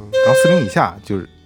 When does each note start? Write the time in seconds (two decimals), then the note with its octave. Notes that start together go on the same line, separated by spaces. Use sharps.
0.13 C5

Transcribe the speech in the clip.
然后四零以下就是